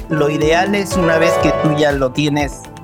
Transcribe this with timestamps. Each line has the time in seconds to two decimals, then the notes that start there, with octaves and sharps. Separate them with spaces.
0.11 E3 C#5
0.31 E3
0.51 G#2
0.72 G#2
0.91 F#2 C#5
1.02 B4 D5
1.12 F#2
1.21 C#5 E5
1.32 D3 D5 F#5
1.46 C#5 E5
1.52 D3
1.59 D5 F#5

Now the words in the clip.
Lo ideal es una vez que tú ya lo tienes